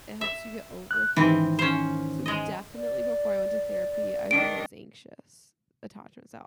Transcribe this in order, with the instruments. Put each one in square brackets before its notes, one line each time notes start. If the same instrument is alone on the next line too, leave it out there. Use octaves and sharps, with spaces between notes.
[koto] E5
[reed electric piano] F#6
[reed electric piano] G#2 D#3 [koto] E3 C4
[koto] C#4 C5
G#3 D#5
[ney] D5
[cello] D#3 D4 [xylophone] D7